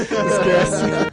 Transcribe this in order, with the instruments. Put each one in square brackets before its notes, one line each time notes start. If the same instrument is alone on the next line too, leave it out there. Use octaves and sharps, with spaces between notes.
[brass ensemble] D#2 D#3 G#3 C5
A#4